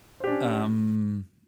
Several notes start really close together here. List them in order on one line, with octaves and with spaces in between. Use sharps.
C5 G4 D4 C#4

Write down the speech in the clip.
Ähm,